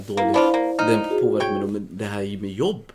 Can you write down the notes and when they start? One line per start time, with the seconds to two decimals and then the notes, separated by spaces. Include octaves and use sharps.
0.17 A#3 E4 F5
0.34 B3 D4 E4 F4 C5 D5
0.54 A#3
0.79 D#4 F6
1.10 F#4 G#4
1.40 C#5 G5